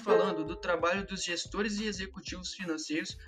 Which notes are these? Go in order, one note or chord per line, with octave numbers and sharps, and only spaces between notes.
G#4 A4 C5 D#5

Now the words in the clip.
falando do trabalho dos gestores e executivos financeiros